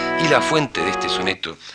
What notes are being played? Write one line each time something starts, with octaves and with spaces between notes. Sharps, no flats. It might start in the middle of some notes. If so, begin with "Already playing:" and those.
Already playing: B2 F#3 E4
A#2 F#3 G#4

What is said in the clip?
y la fuente de este soneto